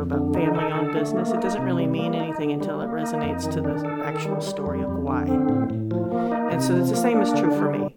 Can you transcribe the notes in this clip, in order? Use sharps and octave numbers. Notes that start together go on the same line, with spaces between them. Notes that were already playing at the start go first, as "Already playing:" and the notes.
Already playing: F2
D3
D#4
A4
D3
A3
A#3
D#4
C3
G3
A#3
D#4
D3
G3
A#3
D#4
F2
D#3
D4
A4
D#3
G3
G3
F2
F2
D3
C4
A2
A2
F3
A#3
D#4
C3
F3
A#3
D4
D3
G3